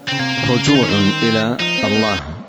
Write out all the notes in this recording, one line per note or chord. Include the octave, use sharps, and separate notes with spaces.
C#3 C4
C3 A#3
C3
C#3
D#3 F4
C#3 D#4
D#3 C#4
C4
F3 D#4
C4
A#3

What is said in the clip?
رجوع إلى الله